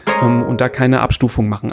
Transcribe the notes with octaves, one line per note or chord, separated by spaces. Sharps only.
G#4 A#4 C5 C#5 D#5 A#5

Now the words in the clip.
ähm, und da keine Abstufung machen.